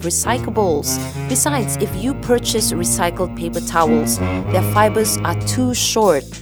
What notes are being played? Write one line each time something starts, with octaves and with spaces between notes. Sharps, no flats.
A#2
A#2
C3
C#3
C#3
A#2
A#2
F#2
G#2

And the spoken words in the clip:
recyclables. Besides, if you purchase recycled paper towels, their fibers are too short